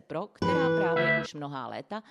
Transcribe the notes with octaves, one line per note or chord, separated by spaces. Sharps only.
E3 B4
D2 E5